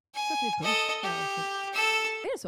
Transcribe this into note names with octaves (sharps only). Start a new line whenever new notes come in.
G#5
A4 D#5
G4
A4 E6